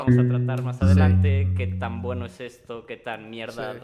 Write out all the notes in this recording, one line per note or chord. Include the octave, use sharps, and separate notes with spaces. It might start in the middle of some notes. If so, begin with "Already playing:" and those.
B2
F#2